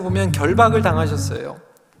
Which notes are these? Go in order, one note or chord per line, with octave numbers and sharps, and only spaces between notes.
G2
D3
G2 A#3
A#3
D3
A3
G2 A#3
D4
D3
C#4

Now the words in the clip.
보면 결박을 당하셨어요.